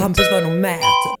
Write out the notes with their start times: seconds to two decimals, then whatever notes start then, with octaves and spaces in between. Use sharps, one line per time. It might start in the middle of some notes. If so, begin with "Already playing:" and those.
0.17 B4 D#5 E6 D#7
0.82 G5 B5 C6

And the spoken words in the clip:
Hampus var nog med typ.